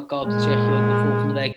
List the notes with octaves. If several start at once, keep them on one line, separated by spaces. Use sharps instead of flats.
A#2 G#3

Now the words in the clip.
koopt en zegt, joh, ik wil volgende week